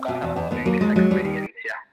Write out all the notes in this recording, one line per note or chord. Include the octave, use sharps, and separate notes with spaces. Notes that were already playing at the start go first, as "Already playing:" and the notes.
Already playing: C4
B2
E2
E2
D#2 B3
F#3 A#3
D#2 G#3
F#3 G#3
D#2 G3
D#3